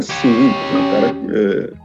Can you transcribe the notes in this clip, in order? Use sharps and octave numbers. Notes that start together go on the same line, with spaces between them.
G4 C#5
C#4 D#6